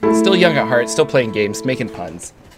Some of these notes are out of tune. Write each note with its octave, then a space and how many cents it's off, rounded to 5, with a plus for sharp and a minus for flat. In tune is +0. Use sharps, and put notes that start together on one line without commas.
A3 +0 E4 +0